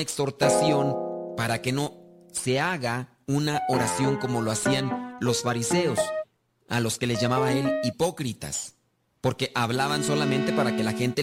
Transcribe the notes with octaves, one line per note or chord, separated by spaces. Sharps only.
F3 G#3 B3
F#5
F2
G#3
G3
B3
A#4
F3
D#5
D#5
A4
C#4
D#5
A3 F#4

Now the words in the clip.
exhortación para que no se haga una oración como lo hacían los fariseos, a los que les llamaba él hipócritas porque hablaban solamente para que la gente